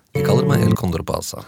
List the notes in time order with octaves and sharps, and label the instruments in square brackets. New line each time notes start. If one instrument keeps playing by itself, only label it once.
[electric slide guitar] C#3 F#3 A4
A2 F3